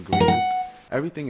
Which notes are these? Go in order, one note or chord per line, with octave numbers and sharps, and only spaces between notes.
F#5
A#4
F#5